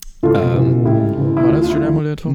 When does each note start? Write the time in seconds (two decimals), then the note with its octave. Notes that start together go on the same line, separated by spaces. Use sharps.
0.23 C#2 F4 A4
0.54 C#3 E3
0.85 C#2 E4 G4
1.17 C#3 E3
1.37 E4
1.49 D2 F4
1.62 F4
1.70 E4
1.80 D3 F3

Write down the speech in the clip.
Ähm, oh. War das Guillermo del Toro?